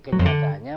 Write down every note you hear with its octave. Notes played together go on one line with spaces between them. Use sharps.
F#3
F2
D3